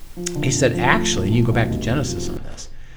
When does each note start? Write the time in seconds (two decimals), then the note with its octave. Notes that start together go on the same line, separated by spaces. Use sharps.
0.17 F3
0.35 D3
0.55 F2
0.74 F3
0.93 A3
1.13 B1
1.32 A3
1.51 B1
1.69 F1
1.89 F1
2.07 F3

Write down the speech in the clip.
He said, actually, and you can go back to Genesis on this,